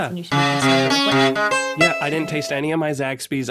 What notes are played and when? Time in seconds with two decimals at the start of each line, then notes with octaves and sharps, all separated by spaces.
0.32 C#3
0.62 C3
0.90 C#4
1.12 C3
1.35 G#3
1.51 C5
1.81 E5